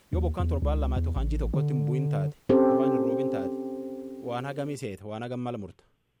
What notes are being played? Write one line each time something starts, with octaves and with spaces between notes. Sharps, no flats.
D#2
E2
C#2
E2
A1
D3
C4 C#4 G4 A4 C5